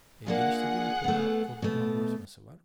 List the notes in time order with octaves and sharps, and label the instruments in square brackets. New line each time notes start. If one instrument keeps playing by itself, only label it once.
[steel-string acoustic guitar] A#3 D4 F4 [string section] G#4 F#5
[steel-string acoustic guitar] A3 B3
B2 A3